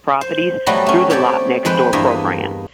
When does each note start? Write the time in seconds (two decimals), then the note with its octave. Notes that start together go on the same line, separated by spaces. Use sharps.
0.21 C5
0.66 F#3 G3 A3 B3 F#4 D#5
0.86 A3 C#4
1.10 C4 G4 C#5 D5 G5
1.65 F2 G#3 B4 C5 G5
1.93 E2 G2 A#3 D#5 E5 G#5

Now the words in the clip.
properties through the Lot Next Door program.